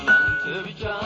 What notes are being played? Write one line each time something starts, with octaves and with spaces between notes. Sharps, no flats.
F#6